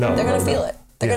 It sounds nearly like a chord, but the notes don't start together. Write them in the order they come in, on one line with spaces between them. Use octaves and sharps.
A#3 B3 C#3 F3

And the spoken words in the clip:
No, They're going to feel no. it. They're Yeah.